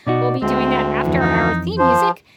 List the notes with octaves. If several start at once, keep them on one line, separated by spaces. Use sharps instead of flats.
B2 D#4 F#4 D5
D2 G#3 C4
F2 E3
D#4
F3 C5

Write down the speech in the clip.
we'll be doing that after our theme music.